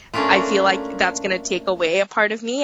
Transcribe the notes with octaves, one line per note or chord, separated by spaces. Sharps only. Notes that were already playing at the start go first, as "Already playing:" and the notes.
A3 A#3 C#4 D4 E4 F4